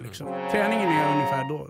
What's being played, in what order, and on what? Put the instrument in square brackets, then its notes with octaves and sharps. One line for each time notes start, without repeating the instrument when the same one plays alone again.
[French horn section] C#3 F#3 C4
[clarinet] A#5